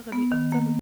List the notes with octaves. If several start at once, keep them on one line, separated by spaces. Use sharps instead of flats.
B3
D#3
A#3